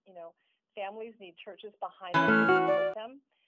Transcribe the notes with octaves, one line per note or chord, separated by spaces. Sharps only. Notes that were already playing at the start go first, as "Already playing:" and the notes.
E3 C#4
A3 F6
F#4
D5